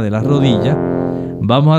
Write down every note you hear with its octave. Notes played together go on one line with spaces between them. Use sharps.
A#1 F2 C3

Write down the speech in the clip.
de la rodilla, vamos